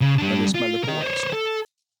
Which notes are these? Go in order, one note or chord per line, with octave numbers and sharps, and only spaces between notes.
C#3
G3 D4
F4
A#4 D#5
C5 C#5
A4